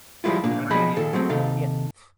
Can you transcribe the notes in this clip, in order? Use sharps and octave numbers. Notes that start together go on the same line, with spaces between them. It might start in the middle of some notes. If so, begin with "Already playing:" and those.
F3 G3 G#3 E4 F4
A#2 A#3 D4 F5
B2 F3 G#4 D#5 B5
A#2 D#3 A4
F#3 G#3 A3 C4
D#2 C3 D#4 A4 F5